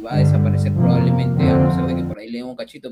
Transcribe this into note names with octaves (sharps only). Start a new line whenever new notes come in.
G2 D3 G3
F2 C3 F3 A#3
F2 D3 F3 C4